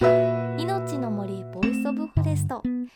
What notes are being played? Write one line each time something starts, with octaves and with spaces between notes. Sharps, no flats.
A#2 F#4 B4 E5
A3 C4 E7
G2 D3
B3